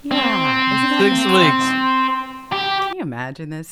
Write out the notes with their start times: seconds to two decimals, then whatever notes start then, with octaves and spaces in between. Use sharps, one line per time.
0.11 C4
2.53 G4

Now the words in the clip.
yeah, isn't that Six nice weeks. Can you imagine this?